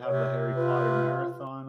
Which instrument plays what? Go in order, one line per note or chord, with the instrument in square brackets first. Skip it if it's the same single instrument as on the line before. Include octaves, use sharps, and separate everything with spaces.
[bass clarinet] C3 [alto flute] C#5
[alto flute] F4 [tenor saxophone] B4